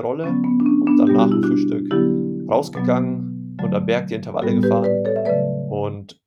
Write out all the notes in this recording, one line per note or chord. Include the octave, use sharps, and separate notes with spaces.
D3 F#3 B3 C#4
B3
D4
C#4
B3 D4
B2 G3 B3 G4
F#4
E4
D4 F#4
D3 F#3 B3 E4 G4
B2 F#3 B3
D3 F#3 A3
A2 G3 B3 F#4 A4
G4 B4
B4 D5
A4 C#5
E5
C#3 F#3 A3 B4 D5